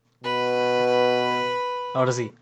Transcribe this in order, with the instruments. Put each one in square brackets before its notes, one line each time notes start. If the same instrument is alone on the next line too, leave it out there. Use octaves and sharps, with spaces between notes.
[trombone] B2 [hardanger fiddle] B4 B5